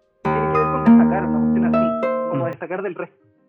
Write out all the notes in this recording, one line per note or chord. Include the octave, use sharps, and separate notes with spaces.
D#2
D#6
A#3
E5
C5